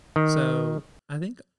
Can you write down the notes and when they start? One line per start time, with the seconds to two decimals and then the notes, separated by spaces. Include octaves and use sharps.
0.16 D#3